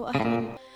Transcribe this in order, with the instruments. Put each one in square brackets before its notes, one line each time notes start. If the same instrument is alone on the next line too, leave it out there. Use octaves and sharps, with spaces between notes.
[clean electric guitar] C#3
A2
A#2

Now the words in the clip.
وأهلا